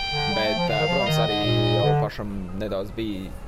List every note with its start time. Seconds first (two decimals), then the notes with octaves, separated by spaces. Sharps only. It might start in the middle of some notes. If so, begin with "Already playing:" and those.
Already playing: G5
0.12 D3
0.31 G3
0.44 A3
0.56 F3
0.69 D3 F5
0.79 D#3
0.88 F3
0.98 G3
1.06 D#3 D#5
1.26 D3
1.44 A#2
1.82 D3